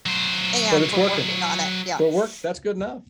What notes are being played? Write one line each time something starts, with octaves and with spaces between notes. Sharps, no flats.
F#3 C5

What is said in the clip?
and but it's we're working. working on it. Yeah. We're work. That's good enough.